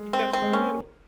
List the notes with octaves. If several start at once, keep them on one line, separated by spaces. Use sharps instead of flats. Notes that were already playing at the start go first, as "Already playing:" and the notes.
Already playing: G#3
C4
C4
G#3
A#3 C#4